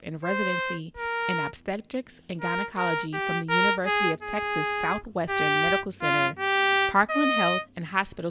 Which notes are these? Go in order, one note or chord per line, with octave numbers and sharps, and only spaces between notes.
C5
A#4
A#4
A#4
G4
A#4
G#4
G#4
G4
F4
G4
D#5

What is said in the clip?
and residency in obstetrics and gynecology from the University of Texas Southwestern Medical Center, Parkland Health and Hospital